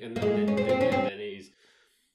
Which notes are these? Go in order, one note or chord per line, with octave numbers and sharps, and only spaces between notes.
A#3
G#3
C#4
C4
C4
C#4
C4